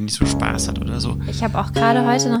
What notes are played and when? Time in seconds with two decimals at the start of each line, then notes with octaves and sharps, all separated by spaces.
0.22 F#1 C#2 C#4
1.76 C#3 G#5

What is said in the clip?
nicht so Spaß hat oder so. Ich habe auch gerade heute noch